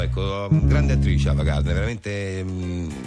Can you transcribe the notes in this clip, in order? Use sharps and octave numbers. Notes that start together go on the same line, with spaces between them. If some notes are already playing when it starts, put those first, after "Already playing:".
Already playing: B1 B2
D#3
C#2 C#3